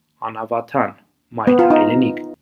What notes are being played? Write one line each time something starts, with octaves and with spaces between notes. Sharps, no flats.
B3
F4
D#4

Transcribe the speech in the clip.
անավատան մայր հայրենիք